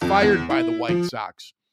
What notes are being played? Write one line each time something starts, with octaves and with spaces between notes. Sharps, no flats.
F2
E2
E4
F3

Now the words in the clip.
fired by the White Sox.